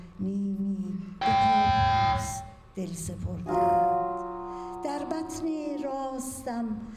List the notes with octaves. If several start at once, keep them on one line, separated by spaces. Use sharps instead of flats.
C#5 G5
F#3 F4 F#4 G#4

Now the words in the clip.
نیمی به کابوس دل سپردند در بطن راستم